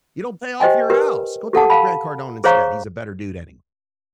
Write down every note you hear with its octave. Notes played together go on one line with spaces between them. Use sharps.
G4 C5 D#5 G5 G#5
G4 A#4 B4
G4 A4 F#5 A5
F5 A5 B5
G#4 C5 C#5 F5 A#5 C#6